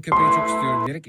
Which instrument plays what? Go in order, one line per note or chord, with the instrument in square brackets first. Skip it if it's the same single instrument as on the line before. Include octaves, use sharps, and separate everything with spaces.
[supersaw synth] A3 E4 B4 [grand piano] C6